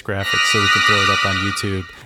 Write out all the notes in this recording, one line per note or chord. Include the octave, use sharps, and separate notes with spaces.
D6 D#6 F6 F#6 A#6 B6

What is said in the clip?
graphics so we can throw it up on YouTube.